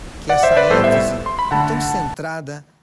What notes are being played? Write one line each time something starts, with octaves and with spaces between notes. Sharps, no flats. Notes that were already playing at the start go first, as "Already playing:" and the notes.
D5 F#5
C5 E5
B4 D5
A2 G3 B3 A4 C5
C5 E5
C6
B5
D3 A3 F#5 A5